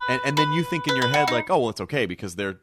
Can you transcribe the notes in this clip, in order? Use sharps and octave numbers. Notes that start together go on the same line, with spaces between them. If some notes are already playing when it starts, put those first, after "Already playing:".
Already playing: B4
B4
B4
B4
F#4
D#4